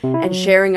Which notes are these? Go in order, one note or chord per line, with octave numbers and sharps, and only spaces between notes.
C3
E4
F#3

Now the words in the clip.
and sharing